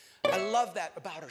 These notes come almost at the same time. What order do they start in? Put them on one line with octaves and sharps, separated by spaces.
D5 C#5 E5